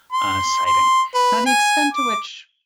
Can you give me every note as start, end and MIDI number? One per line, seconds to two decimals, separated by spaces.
0.12 0.63 84
0.65 1.02 84
1.14 1.44 71
1.46 1.87 80
1.94 2.19 86